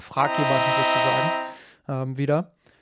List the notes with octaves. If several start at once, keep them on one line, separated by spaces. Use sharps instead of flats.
C4 E4 D#5 E5 A#5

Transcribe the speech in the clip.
frag jemanden sozusagen ähm, wieder.